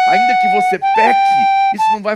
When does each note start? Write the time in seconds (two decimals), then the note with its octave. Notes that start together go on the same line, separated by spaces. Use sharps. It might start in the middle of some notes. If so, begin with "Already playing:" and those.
Already playing: F#5
0.82 G5
0.94 A5
1.07 G5
1.78 A5